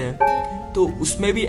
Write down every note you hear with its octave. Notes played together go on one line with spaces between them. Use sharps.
G#4 C#5 G#5 A5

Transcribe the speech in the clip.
हैं तो उसमें भी